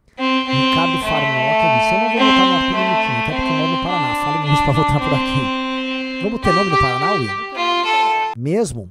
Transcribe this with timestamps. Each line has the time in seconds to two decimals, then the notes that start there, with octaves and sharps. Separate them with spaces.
0.19 C4
0.47 C4
1.04 A3
2.17 C4
2.74 A3
3.31 C4
3.87 D4
4.44 D4
4.73 D4
5.01 C4
6.43 G4
6.71 G4
7.00 G4
7.56 F4
7.84 A4